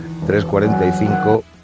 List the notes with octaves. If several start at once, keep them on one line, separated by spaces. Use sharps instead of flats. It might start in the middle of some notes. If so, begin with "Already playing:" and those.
Already playing: E2 D#3
E1
F#2 F#5
D#3 F#5